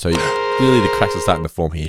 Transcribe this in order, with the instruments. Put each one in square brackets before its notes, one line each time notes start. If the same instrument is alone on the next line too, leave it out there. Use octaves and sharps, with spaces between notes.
[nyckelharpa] G#4 [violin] A#4 C5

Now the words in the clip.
So clearly the cracks are starting to form here.